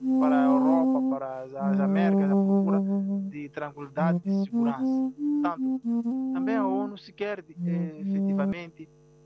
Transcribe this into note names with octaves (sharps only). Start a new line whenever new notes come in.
C4
G3
F3
G3
A#3
C4
D4
C4
A#3
A#3
C4
F3
G3